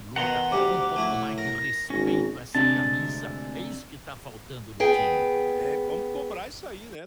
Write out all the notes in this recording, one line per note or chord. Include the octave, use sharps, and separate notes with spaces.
B2 D#3 F#5 A#5 C6
D2 C3 G3 D6
A2 A3 E4 F#4
A#4 A#6
G#1 C#4
D2 C3 G#3 D4 A5
B3 G#4 G5